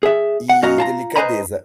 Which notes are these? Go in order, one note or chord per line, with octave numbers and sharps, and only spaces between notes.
G#4 E5
F#5
F#2 C#4 F#4 D#5 F5 A#5
F4 A5 A#5
B4 C5 D#5 G#5 A#5 B5